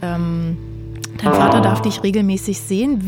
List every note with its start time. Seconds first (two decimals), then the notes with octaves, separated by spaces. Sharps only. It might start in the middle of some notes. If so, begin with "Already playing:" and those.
1.26 D3
1.33 G2
1.40 C#3
1.48 A2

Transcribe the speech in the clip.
Ähm, dein Vater darf dich regelmäßig sehen.